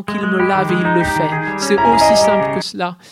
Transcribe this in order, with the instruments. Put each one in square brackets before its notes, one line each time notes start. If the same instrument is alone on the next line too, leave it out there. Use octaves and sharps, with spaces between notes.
[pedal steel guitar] G#3
G#3
[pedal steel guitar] G4 [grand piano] B5
[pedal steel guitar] D#3
G#3
[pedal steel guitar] D#4 [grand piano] A#5
[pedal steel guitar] G4
D#3
G#4
G3
C#4
[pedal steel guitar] E4 [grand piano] A#5
[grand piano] G#5
[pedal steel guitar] G#4 [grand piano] A#5
[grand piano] D#5
[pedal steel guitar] G3
G4
C#3